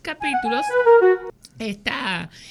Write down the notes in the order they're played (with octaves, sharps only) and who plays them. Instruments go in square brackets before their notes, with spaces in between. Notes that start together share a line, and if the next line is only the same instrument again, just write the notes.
[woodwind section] G#5
F#5
G#5
G#5
B4
A#4
F#4